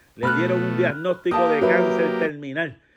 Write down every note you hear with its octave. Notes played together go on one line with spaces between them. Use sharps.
B2 A3 B5 F6 F#6
A#3 G4 F5 A5 D#6
F#3 B4 E5